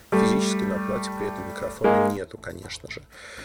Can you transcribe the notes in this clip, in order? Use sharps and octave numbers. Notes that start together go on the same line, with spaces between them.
G3 A3
G#3 A#3